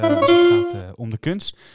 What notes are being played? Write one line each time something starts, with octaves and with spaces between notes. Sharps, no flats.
E4
D4
E4
C#5
F4